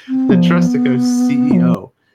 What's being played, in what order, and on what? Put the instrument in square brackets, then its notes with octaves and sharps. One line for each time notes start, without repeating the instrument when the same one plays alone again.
[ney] C4
[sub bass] F3 [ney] B3
[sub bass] F3